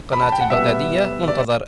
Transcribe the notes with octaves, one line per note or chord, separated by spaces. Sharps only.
B5
A5
G5
F#5
B2 G3 B3 E5
D5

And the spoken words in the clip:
قناة البغدادية منتظر